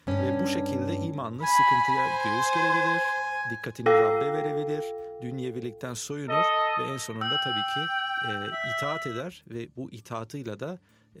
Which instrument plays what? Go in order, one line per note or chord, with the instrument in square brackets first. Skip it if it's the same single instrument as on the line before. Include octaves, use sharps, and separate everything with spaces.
[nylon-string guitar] G2 C#4
[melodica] G#5 [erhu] B5
[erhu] C5
[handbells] F4 A4 F5 G5 E6 A#6
[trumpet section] A4 D#5
[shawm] G5 [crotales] E6
[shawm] E5